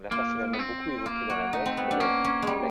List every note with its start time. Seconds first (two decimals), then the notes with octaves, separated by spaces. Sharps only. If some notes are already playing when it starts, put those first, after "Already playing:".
0.11 A#3 F4
0.53 B3
0.59 C4
1.06 A#3 F4
1.30 F#4
1.53 A3 D#4
1.66 C4
1.77 B3
1.91 D4
2.00 A#3 C#4
2.24 C#4
2.42 G3 G#3